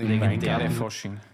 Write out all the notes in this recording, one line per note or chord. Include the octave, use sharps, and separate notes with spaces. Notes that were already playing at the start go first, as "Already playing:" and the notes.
A2
G#2
F2
E2
F2
E2